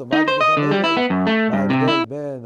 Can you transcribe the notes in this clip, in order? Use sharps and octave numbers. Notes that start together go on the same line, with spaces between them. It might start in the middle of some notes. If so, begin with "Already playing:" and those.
D#4
C5
D#5
D3
G3
E4
B3
F#2
A3
G2
C3
E4